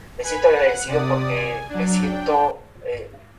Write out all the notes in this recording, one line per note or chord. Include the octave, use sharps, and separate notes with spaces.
B4 G#5 B5
F#5
C3 D5 D#6
G#5
F#3 D4
D4 G5